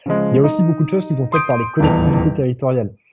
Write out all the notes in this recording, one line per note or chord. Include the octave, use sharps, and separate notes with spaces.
C#3 F3 G#3
D#4
C6 D#6 G6 D7
D#1 A1 E2 A5 F7